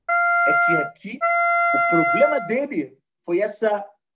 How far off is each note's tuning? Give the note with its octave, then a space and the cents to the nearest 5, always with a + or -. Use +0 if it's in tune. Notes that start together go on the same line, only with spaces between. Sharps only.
F5 -10
F5 -25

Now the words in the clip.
é que aqui o problema dele foi essa